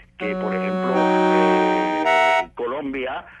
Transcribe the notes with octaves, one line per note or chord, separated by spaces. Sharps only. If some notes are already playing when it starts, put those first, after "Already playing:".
F#3
D#4 G5
E5 F#5 A#5